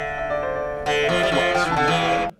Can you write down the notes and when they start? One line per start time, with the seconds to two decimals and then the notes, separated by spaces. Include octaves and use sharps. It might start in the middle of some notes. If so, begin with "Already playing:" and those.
Already playing: D3 E5 F5
0.18 E5
0.30 D5
0.43 C5
0.55 D5
0.86 D3 C5
1.03 E5
1.09 F2 F3
1.20 G3 E5
1.32 F2 F3
1.38 F5
1.54 F3 G5
1.65 E3
1.71 A5
1.76 D3
1.88 E2 E3 F5
2.05 F5